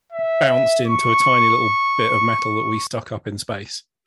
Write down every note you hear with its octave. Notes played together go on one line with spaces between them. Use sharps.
E5
C#6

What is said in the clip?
bounced into a tiny little bit of metal that we stuck up in space.